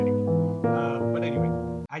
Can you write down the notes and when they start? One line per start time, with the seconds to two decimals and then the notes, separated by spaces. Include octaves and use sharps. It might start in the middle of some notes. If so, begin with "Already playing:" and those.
Already playing: G#2 B3
0.27 E3
0.64 A#2 A#3
1.00 A#2
1.35 E2 A#3